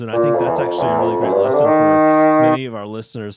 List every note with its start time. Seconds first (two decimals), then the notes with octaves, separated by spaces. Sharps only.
0.13 A#2
0.35 F2
0.46 E2
0.56 F2
0.67 F2
0.78 E2
1.00 F2
1.22 F#2
1.32 G2
1.44 C3
1.54 D3
1.65 D#3